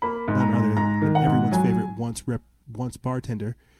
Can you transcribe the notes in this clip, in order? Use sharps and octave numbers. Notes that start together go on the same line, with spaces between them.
A#3 B5
G#2
A#5
G#2
G#2 A#5
D#3
F#5
G#2
F#3 G#5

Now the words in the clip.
None other than everyone's favorite once rep, once bartender,